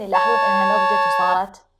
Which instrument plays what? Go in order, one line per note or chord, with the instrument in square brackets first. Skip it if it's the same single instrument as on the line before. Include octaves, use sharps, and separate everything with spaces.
[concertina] C#5 A5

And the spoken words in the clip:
يلاحظون أنها نضجت وصارت